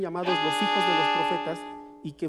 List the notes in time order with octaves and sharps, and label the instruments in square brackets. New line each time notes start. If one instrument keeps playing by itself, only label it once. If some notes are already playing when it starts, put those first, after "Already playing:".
[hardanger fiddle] D4 G#4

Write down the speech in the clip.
llamados los hijos de los profetas y que